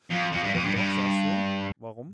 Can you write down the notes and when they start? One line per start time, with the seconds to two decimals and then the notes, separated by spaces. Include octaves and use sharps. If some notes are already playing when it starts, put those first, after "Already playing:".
0.11 F2
0.32 F2
0.44 G2
0.54 F2
0.65 G2
0.76 G2